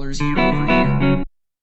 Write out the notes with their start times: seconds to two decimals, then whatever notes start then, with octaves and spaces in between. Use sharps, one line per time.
0.20 D3
0.36 F#3 B3 E4
0.52 D3
0.68 F#3 B3 E4
0.84 C#2
1.00 C#3 F#3 C#4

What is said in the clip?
year over year.